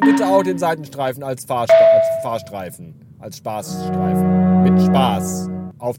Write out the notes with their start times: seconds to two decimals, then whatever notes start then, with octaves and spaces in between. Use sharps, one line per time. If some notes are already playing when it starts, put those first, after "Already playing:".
0.02 C#4
1.69 E5
3.61 F#2 D#3 F#3